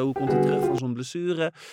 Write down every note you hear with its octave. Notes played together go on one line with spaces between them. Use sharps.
G4
D3 G3 B3 F#4 G#4
F4 G4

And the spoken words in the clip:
Hoe komt hij terug van zo'n blessure?